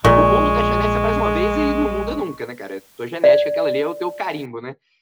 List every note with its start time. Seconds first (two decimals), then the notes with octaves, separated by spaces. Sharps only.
0.05 A#1 A#2 G#3 C#6
3.24 D5